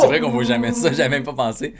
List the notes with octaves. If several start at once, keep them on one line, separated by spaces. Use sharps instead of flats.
A#3 B3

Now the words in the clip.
C'est vrai qu'on voit jamais ça, j'avais même pas pensé.